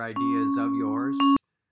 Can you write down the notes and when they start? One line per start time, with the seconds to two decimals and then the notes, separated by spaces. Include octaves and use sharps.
0.16 C#4
1.20 C#4